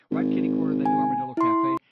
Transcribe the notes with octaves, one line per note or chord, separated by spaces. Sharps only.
G#1
G#5
E4 C6